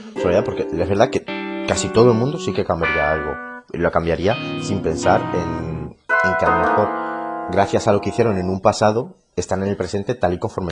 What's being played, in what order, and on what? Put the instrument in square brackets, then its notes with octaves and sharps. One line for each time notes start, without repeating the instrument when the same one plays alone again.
[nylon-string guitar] D4 E4 G4 G#4 A#4 C5
[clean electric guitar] G3 D4 [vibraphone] E4
[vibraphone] F#3 F#4 C#6
[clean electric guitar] B3 D5
[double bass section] A#1 G2 B3 [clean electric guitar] D#3 D#5 [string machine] C#4 F4
[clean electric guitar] B2 E3 F3 [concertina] D#4
[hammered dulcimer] B4 E5 F#5 C6
A3 B3 D#4 C5
E3 A#3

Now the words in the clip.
sobre ella, porque es verdad que casi todo el mundo sí que cambiaría algo. Y lo cambiaría sin pensar en, en que a lo mejor, gracias a lo que hicieron en un pasado, están en el presente tal y conforme